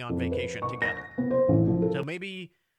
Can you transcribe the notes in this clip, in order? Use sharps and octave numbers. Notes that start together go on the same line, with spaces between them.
F2
B4
C#6
A#6
B3
C5
A1
F3
A4